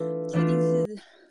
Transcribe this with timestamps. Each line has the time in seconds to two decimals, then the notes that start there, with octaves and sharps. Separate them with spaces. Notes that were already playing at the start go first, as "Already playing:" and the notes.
Already playing: E3 A3 D4 F4
0.34 E3 A3 D4 F4